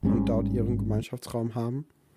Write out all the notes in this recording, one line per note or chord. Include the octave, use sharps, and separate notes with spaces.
G#1 G#2 G3 C#4